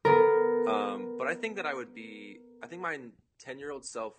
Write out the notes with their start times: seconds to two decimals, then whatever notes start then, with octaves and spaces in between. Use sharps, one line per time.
0.05 B3 A#4